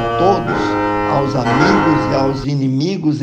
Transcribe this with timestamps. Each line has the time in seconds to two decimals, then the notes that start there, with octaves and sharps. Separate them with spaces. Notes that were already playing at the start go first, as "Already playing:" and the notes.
Already playing: A#2
0.46 F2
0.53 G#2
1.44 A#2
1.51 G#2
1.60 F2
1.66 G#2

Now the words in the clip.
todos, aos amigos e aos inimigos